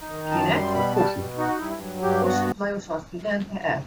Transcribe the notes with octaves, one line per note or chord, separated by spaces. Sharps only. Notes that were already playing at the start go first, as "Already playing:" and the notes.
Already playing: D#4
D#3
F#2 A5
G3 C6
B2 B5
G3 A5
B2
D#4 F#4
G2 E4
F#3
G2 G4
B3 F#4